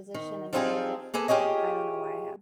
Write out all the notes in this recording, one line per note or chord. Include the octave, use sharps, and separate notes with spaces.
D#3
F3 G3 C4 D#4 F4 G#4
A#3 G#4 A4 B4
F4 G4 G#4 C#5 D#5